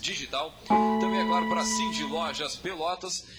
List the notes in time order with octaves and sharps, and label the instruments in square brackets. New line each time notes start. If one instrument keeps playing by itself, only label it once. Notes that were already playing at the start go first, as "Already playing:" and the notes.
[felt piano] A3 [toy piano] F#4 G#5 [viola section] B5